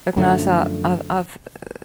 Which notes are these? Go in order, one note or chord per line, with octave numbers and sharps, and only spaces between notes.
F#2 D3 F3 A3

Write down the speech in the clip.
vegna þess að, að, að